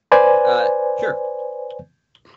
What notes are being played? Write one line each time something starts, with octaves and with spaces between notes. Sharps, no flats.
B4 C5 D5 G#5